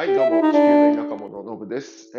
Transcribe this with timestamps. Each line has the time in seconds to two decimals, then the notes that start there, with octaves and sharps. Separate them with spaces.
0.07 G4
0.19 E5
0.30 E4
0.42 D#4
0.53 D4